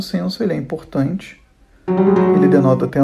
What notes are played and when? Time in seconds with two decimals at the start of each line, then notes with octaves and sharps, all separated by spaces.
1.88 F#3
1.97 G3
2.07 G#3
2.16 F#3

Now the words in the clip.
senso ele é importante, ele denota até